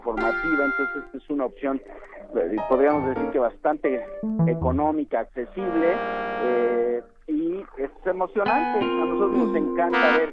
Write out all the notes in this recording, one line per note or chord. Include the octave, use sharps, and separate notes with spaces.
F4 G4 F5
D#5 E5 G#5 A#5
D5
D#1 G#1 G5 A5 C#7
A5
A#3 C#4 D#4 A4 A#4 F5
D5
A3
E3
E2
A#1 G#2 G3 A#3
B3 G#5
C4 F4 A#4
A#3 B3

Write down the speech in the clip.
formativa, entonces esta es una opción, eh, podríamos decir que bastante económica, accesible, eh, y es emocionante, a nosotros nos encanta ver